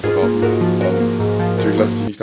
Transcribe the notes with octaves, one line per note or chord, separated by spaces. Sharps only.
G#2 F4 G#4
A#3
G#2 F#4 A#4
F3
G#2 F#4 A#4
A#3
G#2
F3
G#2 F#4 A#4
A#3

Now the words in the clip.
verkaufen? Ähm, natürlich lasse ich dich nicht